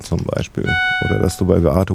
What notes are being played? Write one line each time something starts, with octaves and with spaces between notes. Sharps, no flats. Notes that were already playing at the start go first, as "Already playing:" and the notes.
F#5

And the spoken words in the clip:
zum Beispiel, oder dass du bei Beate